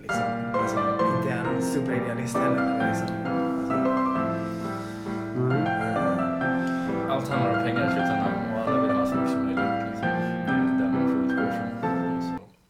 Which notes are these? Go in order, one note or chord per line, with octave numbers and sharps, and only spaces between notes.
A#2 G3 F5 F6
A2 G3 C5 C6
D5 D6
A2 F3 C5 C6
C3 F3 A#4 A#5
A#2 G3
C3 E3 G3 D5 D6
F5 F6
A2 F3 G5 G6
C3 E3 G3 F5 F6
C3 G3 E5 E6
C5 C6
C6
D6
A2 F3 E5 E6
A2 G3
A2 G3
A2 F3 F5 F6
G5 G6
F5 F6
C3 F3 D5 D6
E5 E6
C3 F3 G5 G6
A2 E3 G3
A2 E3 G3 F5 F6
F5 F6
C3 F3 F5 F6
F5 F6
G5 G6
G5 G6
A#2 G3
C3 G3 D5 D6
D5 D6
C3 E3 G3 E5 E6
A2 G3 F5 F6
A#2 F3 G5 G6
C3 G3 G5 G6
C3 E3 G3
G6
A#2 G3 F5 F6
C3 F3 A4 A5